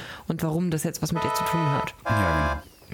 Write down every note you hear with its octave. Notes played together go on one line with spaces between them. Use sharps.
A4 B4 D#5 E5
E4 C5 D5 F5 G#5